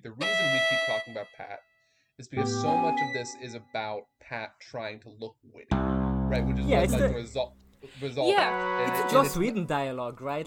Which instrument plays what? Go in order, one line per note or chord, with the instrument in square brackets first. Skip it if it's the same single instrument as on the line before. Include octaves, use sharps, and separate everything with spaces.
[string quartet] E5
[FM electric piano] A2 B3 [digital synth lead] G4
[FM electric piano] B3 C#4 [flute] G#5
[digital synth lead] B6
[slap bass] C2
[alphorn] F#3 [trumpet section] B4 B5 [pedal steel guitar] C#5 F#5